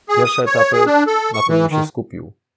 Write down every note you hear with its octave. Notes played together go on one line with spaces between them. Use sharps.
G#4
D#6
C#5
G#4
D4
A4
C#6
E3
D#3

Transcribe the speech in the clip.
pierwsze etapy na tym bym się skupił.